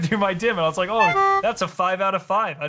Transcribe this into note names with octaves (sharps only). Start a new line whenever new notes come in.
A5
F5
G4